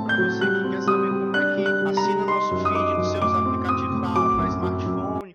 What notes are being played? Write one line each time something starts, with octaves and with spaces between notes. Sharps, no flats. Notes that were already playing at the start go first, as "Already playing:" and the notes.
Already playing: A2 A3 C4 A5
G6
F#3
G3 F#6
C4
G3 D#6
G3
D4 F#6
G3
F#6
G3
A#5
G3
D#4 C6
F#2
D#6
D#4 D6
F#2
A2 D6
C4
C4 D#6
A2
F#3 D6
F#2
F#2
F#2